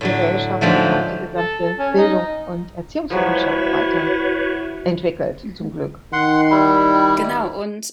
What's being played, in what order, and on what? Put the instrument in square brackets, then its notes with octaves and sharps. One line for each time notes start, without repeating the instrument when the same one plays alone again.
[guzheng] A2 D3 F#3
G#2 D3 F3 F#3 A3
[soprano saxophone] A4
A4
C#4
D#4
[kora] F3 F#3 G#3 [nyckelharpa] E4 [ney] F#4 [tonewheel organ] B4 C#5
[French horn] D#3 [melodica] F#5 C6
[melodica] G3 E4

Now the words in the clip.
Gesellschaft und auch die gesamte Bildung und Erziehungswissenschaft weiterentwickelt, mhm. zum Glück. Genau, und